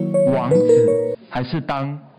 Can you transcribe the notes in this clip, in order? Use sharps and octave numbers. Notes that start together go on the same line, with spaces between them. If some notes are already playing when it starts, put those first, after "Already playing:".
Already playing: D#3 F#3 A#3 E4 C#5
C#5
A#2 A#3 D#4 B4
A#4
C#5